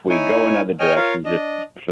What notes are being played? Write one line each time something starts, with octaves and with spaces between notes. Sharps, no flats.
D#4 E4 C#5 G#5
C#5 D#5 G5 G#5 F6
F4 A#4 C#5 F5
D4 D#5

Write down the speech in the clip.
we go another direction, just for